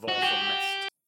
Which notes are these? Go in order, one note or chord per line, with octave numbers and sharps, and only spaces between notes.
F#4
G4